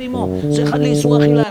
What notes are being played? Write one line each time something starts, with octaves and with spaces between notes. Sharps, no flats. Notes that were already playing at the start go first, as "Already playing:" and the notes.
F#2
D3
D3
D3